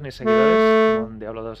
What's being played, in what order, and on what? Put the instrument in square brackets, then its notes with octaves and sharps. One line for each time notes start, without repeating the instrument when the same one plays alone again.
[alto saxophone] A3